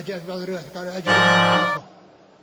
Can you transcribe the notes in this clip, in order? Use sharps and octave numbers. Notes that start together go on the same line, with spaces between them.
G#2 F3 A#4 D5 F#6